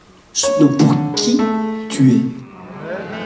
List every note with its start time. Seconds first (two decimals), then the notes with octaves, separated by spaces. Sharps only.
0.43 C#5
0.80 D3
1.14 G#3
1.39 A3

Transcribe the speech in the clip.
non, pour qui tu es.